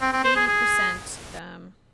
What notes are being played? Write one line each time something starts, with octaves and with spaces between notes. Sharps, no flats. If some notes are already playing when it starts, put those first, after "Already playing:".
C4
C4
C5
G#4
G#4